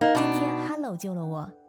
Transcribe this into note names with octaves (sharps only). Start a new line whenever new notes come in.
A#3 D#4
B2 D4